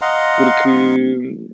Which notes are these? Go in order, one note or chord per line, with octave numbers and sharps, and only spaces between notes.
D#5 F5 F#5 A#5 C6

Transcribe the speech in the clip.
porque,